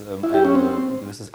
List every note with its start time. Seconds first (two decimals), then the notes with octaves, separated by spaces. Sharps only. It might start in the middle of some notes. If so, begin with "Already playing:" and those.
0.23 E4
0.34 G4
0.45 C#4
0.55 C4